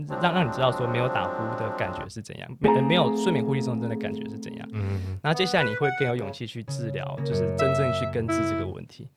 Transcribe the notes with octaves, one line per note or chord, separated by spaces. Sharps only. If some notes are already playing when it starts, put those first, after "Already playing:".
F3 F#3 G#3 C4 D4
A3 A#3 C4 G#4 A#5
B3
B4
F#5
C#3
C#3
C#3 A#3 A#6
F#2
E5
E4